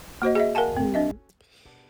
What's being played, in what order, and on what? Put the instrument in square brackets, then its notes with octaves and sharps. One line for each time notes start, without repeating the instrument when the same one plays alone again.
[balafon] A#3 F#4 C5 D#5
G#4 D#5 E5
A#4 F5 F#5 G#5 A5
C4
D4 D#5 E5